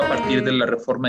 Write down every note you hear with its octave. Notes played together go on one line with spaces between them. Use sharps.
D#4
A#3
G#3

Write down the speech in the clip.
a partir de la reforma